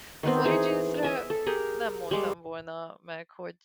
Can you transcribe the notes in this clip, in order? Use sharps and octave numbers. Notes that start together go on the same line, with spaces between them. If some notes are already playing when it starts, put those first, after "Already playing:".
D#3 B3 C4
E3 D#4 G#4
D#5 E5 G#5
A4
G4 G#4 A#4
G3 G#3 D6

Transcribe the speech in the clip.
Az Origins-re nem mondtam volna meg, hogy